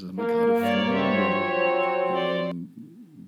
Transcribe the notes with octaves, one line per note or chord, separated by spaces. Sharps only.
A#3 A#4
G2 C#5 D5
F#3 C4 C#5 E5
F3 C#5
C5 D5